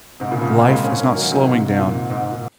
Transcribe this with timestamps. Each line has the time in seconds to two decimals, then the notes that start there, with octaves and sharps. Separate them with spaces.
0.20 G#2 C3
0.31 A#2 C#3
0.41 C#3 F3
0.58 A#3
0.68 G#3 C4
0.83 A#3 C#4
0.99 A#3 C#4
1.15 D#3 F#3
1.31 C3 D#3
1.47 G#2 C3
1.68 G#2
1.78 A#2
2.10 G#2
2.20 G#2
2.32 A#2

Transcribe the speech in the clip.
Life is not slowing down.